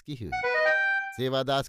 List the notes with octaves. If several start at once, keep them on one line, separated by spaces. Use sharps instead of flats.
F#5
B4
D#5
G5